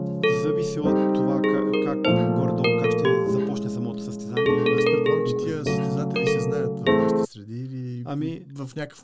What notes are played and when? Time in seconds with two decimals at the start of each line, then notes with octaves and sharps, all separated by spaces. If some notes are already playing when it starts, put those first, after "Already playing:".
Already playing: C#3 F3 G#3 C#4
0.24 A4
0.84 G3 C4 D#4 G4
1.44 G#4
1.74 A#4
2.04 A#2 F3 A3 C5
2.64 A#4
2.84 A4
3.05 G4
3.25 G#3 C#4 E4 G#4
4.37 A4
4.45 B2 G#3 B3 D4 G#4
4.66 A4
4.78 A4
4.87 A#4
5.06 G#4
5.66 C#3 F#3 A3 A4
6.16 A#4
6.27 A4
6.87 E3 A3 C4 G#4